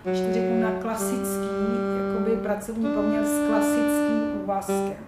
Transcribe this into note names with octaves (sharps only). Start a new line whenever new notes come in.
F#3
G3
D4
G3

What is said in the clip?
když to řeknu, na klasický jakoby pracovní poměr s klasickým úvazkem.